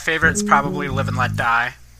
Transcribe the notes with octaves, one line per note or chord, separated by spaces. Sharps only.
A#1 F2 C#3
G#3
D3 F#3
G#1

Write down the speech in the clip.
favorite's probably Live and Let Die,